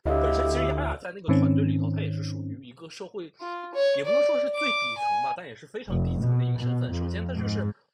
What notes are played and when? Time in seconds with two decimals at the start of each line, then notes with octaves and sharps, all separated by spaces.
0.05 D2 E4 G4 C#5 D#5 F5
1.28 G#2 D#3 C4 C#4
3.41 F4
3.75 C#5
4.06 D5
4.55 D6
4.98 G#5
5.89 F1
6.20 B2
6.59 B2
6.93 F2
7.34 G#2